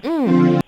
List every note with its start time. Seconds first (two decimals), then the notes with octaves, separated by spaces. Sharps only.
0.23 D3 F3 C4 F4 C5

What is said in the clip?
嗯。